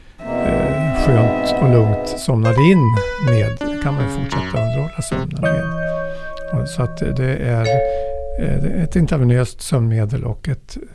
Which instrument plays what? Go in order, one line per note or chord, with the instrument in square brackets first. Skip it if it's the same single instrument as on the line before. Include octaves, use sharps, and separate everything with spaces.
[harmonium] E2 B2 A#3 [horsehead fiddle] C4 E5
[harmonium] G#2 B2 B3
[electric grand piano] C5
B5
B4
C#5
D4
C#3
F#2
E5
C3
[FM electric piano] E3 C#5 D#5 C#6 G6
[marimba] A4 C#5 F5